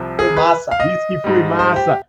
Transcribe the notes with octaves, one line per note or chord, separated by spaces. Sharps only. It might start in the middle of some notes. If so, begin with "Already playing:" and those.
Already playing: C2 C3 F3
G#4
B4
F5
D#5
G#2 G3
C5
G4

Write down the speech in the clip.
Foi massa. Diz que foi massa.